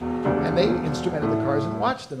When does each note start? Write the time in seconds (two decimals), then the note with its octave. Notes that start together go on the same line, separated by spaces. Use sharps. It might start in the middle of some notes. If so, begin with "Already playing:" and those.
Already playing: E1 E2 B2
0.25 E1 D2 D3 G3 D4
1.22 A2 A3 E4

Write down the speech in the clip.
And they instrumented the cars and watched them.